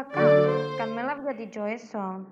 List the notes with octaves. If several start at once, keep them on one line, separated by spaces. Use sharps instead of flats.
D3 F#3 A#3 D5
C5